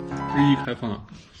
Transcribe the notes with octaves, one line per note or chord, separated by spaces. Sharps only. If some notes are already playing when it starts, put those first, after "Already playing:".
Already playing: C#3 F3
C#2
B5
A5
C#2 G#5 B5